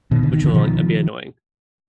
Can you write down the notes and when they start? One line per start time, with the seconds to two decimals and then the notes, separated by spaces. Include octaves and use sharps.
0.11 B2 D#3
0.23 D3
0.33 D#3
0.44 D3 E3
0.54 B2 D#3 F3